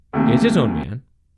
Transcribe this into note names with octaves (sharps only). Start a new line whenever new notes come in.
D2 C3 D#3 A3 A#3